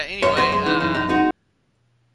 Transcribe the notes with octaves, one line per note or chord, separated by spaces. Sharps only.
F#2 C#5 E5
F#2 C5 D#5
G#3
E3 D#4
F#2 D#4
F#2 D#4
G#3 D#4 F#4